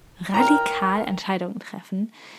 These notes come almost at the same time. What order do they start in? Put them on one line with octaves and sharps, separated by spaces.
A#5 G5 A#4